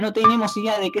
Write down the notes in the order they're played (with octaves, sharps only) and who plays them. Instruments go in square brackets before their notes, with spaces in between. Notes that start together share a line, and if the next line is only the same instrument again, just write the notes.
[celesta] D6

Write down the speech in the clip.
no tenemos idea de qué